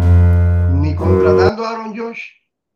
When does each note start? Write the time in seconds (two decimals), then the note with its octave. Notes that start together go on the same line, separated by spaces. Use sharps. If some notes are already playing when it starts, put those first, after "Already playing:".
Already playing: F2
1.00 F#2